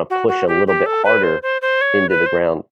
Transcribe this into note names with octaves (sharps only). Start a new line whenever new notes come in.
F#4
F#4
G4
G4
A4
B4
C5
C5
C5
C#5
B4
C5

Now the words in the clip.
to push a little bit harder into the ground